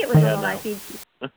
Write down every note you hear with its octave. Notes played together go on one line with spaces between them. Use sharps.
D#3 D#5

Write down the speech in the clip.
it was yeah, on my no. feed.